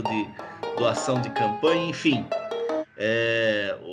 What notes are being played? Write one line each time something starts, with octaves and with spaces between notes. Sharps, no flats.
A#5
E3
A#4
D4
D#3
C#4
G#4
C5
F5
E5
A#4
D#4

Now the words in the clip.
de doação de campanha, enfim. É,